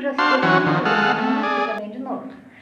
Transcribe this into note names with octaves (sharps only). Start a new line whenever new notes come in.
D4 F#4 C5 F5 A5 C6
E3 F#3 C#4 F#4
D#3 F3
G#3 A4 F5 F#5
A3
G#4 D5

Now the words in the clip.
já se depura, já se arruma e fica bem de novo.